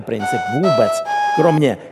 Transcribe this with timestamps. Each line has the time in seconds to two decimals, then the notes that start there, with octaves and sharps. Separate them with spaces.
0.21 F#5
0.64 E5
1.07 G#5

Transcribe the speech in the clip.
princip vůbec, kromě